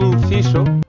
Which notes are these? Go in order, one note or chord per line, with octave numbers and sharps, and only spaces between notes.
B2
A#2
F#2
A#2
B2
C#3
D#3